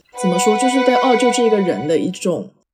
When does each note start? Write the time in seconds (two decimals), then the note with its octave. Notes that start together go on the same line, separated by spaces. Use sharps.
0.15 B4 F#5